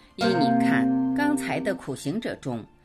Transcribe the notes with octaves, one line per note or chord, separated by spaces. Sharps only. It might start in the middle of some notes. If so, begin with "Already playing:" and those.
C3 A#3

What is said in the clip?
依你看，刚才的苦行者中